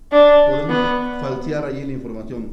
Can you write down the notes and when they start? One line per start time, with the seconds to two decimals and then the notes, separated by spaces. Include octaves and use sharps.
0.12 D4
0.69 B3